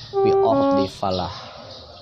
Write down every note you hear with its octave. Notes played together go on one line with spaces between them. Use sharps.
G4
C#4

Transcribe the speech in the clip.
bi ardi falah.